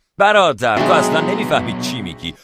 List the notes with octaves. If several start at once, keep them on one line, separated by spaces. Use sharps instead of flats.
B2 F#3 G#3 D4 F#4 E5 G5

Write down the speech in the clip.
برادر تو اصلا نمی‌فهمی چی میگی.